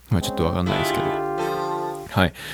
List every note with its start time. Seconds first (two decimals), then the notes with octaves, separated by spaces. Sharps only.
0.20 G#3 C4 C#4
0.66 D3 G#3 A3 E4 F4 G4
1.38 F3 A4